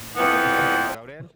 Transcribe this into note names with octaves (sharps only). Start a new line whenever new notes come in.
F2 E3 B3